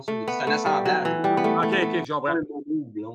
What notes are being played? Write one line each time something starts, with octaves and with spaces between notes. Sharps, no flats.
A3
B3
A3
G3
F#3
E3
G3
B3
A3
A3
B3
A3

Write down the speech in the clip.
C'est un assemblage de houblons. OK, OK, je comprends.